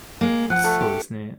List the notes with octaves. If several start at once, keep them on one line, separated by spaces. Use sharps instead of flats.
G#3 A#3
F3 F#5
A3
G4